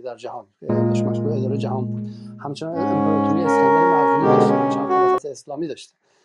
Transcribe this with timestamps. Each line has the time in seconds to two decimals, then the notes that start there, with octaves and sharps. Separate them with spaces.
0.69 A#2 G#3
2.74 G#2 C#4
3.44 C#4 A#4
4.22 B2 D3 G#3 G4
4.47 C#4
4.89 F#4